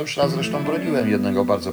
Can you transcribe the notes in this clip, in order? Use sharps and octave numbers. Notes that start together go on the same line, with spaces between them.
E3
F#3
A3
E4
D4
C#4
B3